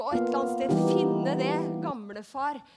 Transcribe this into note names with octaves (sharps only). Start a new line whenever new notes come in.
A#3 B3 F4 F5
E3 G3 B3 D#4 G4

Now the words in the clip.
å et eller annet sted finne det gamlefar